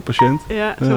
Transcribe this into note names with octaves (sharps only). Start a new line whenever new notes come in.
A#5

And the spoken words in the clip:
patiënt. Ja, zo Ja.